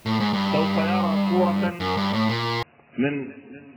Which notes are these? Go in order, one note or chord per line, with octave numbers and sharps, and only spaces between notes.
A2
G#2
G2
F#2
G2
A2
A#2